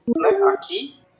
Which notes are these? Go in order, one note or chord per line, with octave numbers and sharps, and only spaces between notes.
A#3
E4
A4
G4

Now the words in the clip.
né, aqui